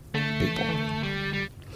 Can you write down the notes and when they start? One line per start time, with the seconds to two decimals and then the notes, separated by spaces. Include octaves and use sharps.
0.14 D3 A3
0.45 E3
0.69 E3
0.75 D3
1.03 G3
1.33 G3